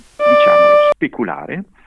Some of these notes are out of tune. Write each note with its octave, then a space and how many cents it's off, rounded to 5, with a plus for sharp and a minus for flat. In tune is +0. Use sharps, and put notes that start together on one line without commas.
D5 +10